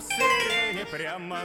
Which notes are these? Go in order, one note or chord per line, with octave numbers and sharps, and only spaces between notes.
G5
C5
B5
A#4
F5